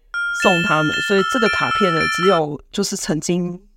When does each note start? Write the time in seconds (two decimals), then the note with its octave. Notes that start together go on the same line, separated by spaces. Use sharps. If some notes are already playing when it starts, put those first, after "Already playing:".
0.14 F6
0.40 A6 E7 G7
0.66 F6
0.92 A6 E7 G7
1.18 E6
1.44 A6 D7
1.71 E6
1.97 A6 D7
2.23 E6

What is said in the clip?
送他们。所以这个卡片呢，只有就是曾经。